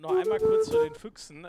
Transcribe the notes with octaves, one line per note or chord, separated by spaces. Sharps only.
F#4
A4
A4
A#4